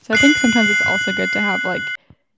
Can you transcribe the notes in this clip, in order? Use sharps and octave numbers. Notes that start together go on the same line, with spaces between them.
F#6 C7 F#7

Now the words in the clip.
So I think sometimes it's also good to have like